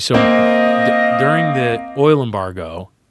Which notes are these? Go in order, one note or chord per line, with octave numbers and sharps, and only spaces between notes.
A#3 C4 D#5